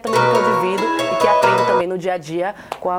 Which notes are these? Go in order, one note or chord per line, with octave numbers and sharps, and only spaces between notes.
C#5
B2 A#3 B4 D#5
A#4 C#5
E4 G#4
C#5 E5
B4 D#5
B2 A#3 B4 D#5
B4 D#5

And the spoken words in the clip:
também do que eu divido e que aprendo também no dia a dia com a